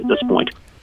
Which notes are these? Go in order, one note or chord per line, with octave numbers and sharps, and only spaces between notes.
B3
D5
B3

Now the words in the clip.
at this point.